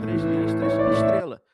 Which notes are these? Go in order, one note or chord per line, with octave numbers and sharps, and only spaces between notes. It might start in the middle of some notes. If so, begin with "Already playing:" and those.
Already playing: A2
E3
A2
E3 C#5
D5
A2
E5